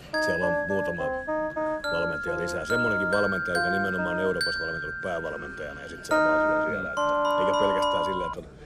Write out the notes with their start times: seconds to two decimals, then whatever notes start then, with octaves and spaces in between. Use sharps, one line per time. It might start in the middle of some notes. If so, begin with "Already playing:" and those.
0.13 D#4 G#6
0.42 D4
0.70 D4
0.99 C4
1.28 D#4
1.56 D#4
1.84 D4 F6
2.27 F3
2.70 D#4 F6
3.13 G6
3.55 F4 G6
3.98 D#4
4.41 G6
6.11 D#4 F6
6.97 D4 C6
7.25 B5
7.54 B5
7.82 B5